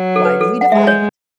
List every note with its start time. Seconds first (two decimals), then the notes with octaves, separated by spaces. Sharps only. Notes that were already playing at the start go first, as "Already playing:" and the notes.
Already playing: F#3
0.16 A4
0.25 B4
0.41 A4
0.61 F#5
0.72 G#3 E5
0.87 C#5